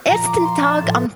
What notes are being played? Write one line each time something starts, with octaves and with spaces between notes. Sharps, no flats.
A#2 F3 A#5
D6
C6
A5
A2 F3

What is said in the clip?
ersten Tag am